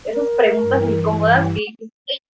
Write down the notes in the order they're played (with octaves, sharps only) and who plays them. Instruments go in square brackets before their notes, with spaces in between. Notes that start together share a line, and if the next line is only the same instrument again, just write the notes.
[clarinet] A#4
[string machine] G2 E3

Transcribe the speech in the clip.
Esas preguntas incómodas que dices,